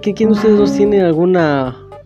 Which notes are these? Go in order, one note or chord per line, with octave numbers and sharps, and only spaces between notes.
G#3
C#4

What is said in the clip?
¿quién quién de ustedes dos tiene alguna